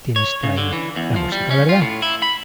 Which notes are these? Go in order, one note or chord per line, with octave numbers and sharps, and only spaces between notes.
C#5
C#3
D3
E3
E2
F3
G3
C#4
F4
A2
E4
B5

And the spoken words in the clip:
Tienes tú ahí la música, ¿verdad?